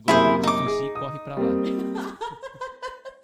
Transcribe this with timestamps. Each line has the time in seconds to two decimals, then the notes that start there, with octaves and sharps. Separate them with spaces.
0.08 F#2 C3 A#3 E4 G#4 C5
0.43 D#4 D6
0.66 G#4
0.95 D#6
1.37 G3 A#3 C4